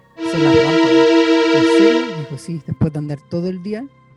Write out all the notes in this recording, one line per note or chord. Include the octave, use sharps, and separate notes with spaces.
E4 A#4